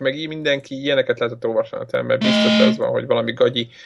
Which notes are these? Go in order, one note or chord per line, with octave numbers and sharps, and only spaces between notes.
A3 D#5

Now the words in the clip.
meg így mindenki ilyeneket lehetett olvasni, mert biztos ez van, hogy valami gagyi